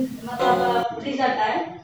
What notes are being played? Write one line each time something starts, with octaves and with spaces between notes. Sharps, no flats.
F#2 F3 C4